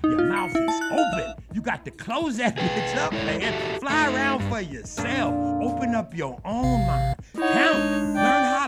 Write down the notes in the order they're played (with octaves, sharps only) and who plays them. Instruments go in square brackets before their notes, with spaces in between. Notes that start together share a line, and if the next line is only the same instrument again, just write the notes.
[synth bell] D#4
F4
C#7
E4
A5
F#6
F5
E5
[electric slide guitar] G#4 B4 G5
G#3 E4 A4 C#5 D5
F#4 G4 A4 E5
A3 D#4
G2
[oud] F2 A#2 D4
[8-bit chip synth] A1 C3 F5
[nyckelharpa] D#4 C#5 [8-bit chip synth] E4 F#5
[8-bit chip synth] G#3 D4
[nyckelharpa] D5 G5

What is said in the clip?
Your mouth is open. You got to close that bitch up, man. Fly around for yourself. Open up your own mind. Count. Learn how